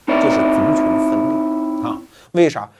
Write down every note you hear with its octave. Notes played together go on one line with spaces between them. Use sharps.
C4 D#4 E4 C#5 D5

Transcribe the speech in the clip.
就是族群分裂啊！为啥？